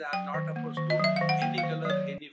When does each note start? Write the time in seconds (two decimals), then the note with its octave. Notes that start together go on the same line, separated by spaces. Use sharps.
0.13 F#3 G5
0.34 D#3
0.56 A#3
0.77 D#3
0.90 D#5
0.99 F#3 E5
1.16 D#3 F5
1.29 F#5
1.42 A#3 G5
1.58 F5
1.63 D#3
1.85 F#3 C#5